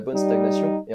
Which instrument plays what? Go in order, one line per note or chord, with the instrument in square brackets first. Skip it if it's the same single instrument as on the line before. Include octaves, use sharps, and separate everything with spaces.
[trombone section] G3 D#4